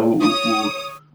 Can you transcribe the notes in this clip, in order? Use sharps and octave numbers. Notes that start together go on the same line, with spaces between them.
C#5 D#6